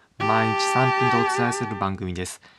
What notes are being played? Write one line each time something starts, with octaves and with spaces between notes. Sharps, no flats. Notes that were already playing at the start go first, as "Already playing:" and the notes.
G4 A5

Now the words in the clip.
毎日3分でお伝えする番組です。